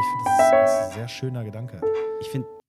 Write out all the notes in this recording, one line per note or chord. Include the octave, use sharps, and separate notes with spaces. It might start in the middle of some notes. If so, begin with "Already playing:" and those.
Already playing: B5
G5
E5
C#5
A4